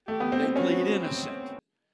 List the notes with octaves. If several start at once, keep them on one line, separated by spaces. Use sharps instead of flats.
A3 G4
B3
C4
C4
C#4 F#4
C4